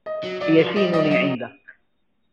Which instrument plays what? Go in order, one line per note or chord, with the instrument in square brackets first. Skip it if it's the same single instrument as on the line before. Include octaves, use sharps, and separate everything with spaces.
[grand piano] D#5
[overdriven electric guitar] F#3
[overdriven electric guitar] F#3 [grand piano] D5
[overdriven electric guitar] F3
[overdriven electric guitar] G3 [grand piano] D#5
[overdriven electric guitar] G3 [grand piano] D#5
[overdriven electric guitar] F3
[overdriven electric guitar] F#3 [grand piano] D#5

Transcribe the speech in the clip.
يشينني عندك.